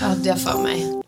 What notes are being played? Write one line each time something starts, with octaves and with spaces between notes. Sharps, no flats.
C4
G4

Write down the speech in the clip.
det har för mig.